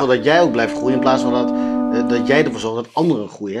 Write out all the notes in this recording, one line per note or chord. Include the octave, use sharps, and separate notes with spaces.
D4
B3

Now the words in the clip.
ja. dat jij ook blijft groeien. In plaats van dat, dat jij ervoor zorgt dat anderen groeien.